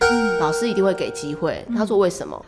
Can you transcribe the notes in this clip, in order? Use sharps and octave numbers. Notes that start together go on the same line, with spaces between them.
A#4 F#5 G5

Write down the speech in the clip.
嗯。老师一定会给机会。他说为什么？